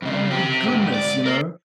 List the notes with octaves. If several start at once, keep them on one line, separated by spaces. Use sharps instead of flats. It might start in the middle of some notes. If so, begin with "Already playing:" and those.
F2 C#3
C4 G4
G#2 D3
D5
A#3 A#4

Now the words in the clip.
Oh my goodness, you know.